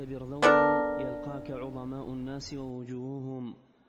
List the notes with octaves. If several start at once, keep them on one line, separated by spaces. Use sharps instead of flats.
B3 D4 A4 A#4